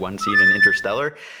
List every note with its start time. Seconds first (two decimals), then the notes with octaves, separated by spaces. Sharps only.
0.21 E6
0.27 D#6
0.33 A6